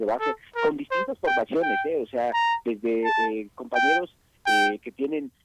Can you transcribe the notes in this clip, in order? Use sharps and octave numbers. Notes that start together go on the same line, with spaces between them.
A4
A#4
C5
G5
G5
A#5
A5
G5
G5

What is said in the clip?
de base con distintas formaciones, ¿eh? o sea, desde compañeros que tienen